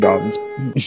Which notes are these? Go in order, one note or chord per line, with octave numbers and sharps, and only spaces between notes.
G#4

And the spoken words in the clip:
Dobbins.